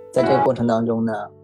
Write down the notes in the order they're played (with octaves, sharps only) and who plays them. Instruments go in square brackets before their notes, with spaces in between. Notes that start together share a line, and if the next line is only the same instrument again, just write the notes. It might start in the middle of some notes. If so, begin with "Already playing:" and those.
[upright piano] E4
[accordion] A2 G#3 C#4 [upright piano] F#4